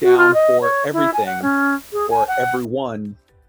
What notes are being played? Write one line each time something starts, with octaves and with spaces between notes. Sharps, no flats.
F#4
F4
D#5
C#5
E4
G#5
F#5
C#4
G#4
G#5
F#5